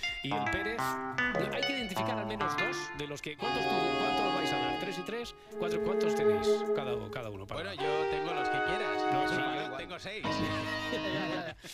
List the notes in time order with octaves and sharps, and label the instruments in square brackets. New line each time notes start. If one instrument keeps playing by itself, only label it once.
[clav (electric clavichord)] F5
G#2
E4
C3
B3
C#2
F#5
A2
D3
F4
[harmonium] D#2 C#3 F#4 [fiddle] G#4
[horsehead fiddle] A3 G#4
[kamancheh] G4 A#4
[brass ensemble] D#4 F#5 [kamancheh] F#4 G#4
[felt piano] G#1 B5 A#6 [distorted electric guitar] D#3 [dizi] D#5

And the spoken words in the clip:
y el Pérez. Hay que identificar al menos dos de los que. ¿Cuántos, tú- cuántos vais a dar? ¿Tres y tres? ¿Cuatro? ¿Cuántos tenéis cada, cada uno? Para... Bueno, yo tengo los que quieras. No, Es un tengo seis. Ya, ya, ya.